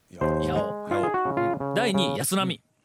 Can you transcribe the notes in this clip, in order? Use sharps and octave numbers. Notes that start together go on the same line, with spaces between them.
D#2 C5
G#3
D#4 F4
G#4
F#4
C#3
F4
C#3
C#3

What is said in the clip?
う。八尾ですね。八尾はい。第2位、安波。